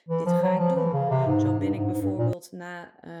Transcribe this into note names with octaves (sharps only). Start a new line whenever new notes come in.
E3
F3
F#3
F3
E3
C#3
C3
G#2
G2
G#2
G#2
G2
A#2